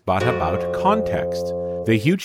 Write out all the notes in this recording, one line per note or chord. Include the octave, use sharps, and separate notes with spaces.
F2 F#4